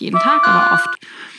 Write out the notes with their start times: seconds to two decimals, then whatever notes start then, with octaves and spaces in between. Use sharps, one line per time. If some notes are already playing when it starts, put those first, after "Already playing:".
0.15 E5 D6
0.43 F4 F#6